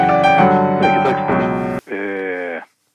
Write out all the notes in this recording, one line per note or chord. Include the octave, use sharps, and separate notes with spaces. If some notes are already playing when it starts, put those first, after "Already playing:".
Already playing: F#2 C#3 E3 F#5 G5
D5
G5
G2 D3 F#3 F#5
G5
C#2 B2 F#3